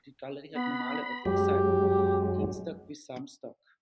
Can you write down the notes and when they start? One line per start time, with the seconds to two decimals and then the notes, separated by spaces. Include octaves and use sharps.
0.56 B3 B5
1.25 F#2 F#3 G#3 G4